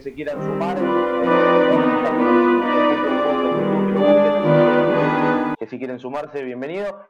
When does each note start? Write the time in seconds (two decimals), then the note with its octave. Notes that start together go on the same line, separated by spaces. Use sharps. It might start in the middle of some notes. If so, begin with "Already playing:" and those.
0.32 D#3 G3 C4
0.77 C4 F4 B4 D5
1.22 F3 C4 D#4 B4 D5
1.68 D#3 B3 D#4
2.14 B3 F4 B4 D5
2.60 B3 D#4 B4 D5
3.05 C4 F4 G#4 D5
3.52 D#3 G3 B3
3.97 G#3 D4 G#4 D5
4.43 D#3 B3 F4 B4 D5
4.88 D#3 B3 D4 G#4 B4